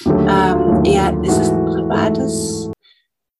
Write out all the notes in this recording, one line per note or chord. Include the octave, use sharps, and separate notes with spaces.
D#2 D3 F#3 A3 G4
F4
D#2 D3 F#3 A3
G#2 E3 A3 F#4
G#2 E3 A3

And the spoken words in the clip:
ähm, eher ist es ein privates?